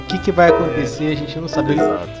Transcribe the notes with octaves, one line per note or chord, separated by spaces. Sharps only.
C#4
E4 F4 G#4 A#4 C#5 E5
D#4 D#5
G#4 A#4 C5 E5 F#5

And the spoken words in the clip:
o que, que vai acontecer, a gente não sabe. Exato.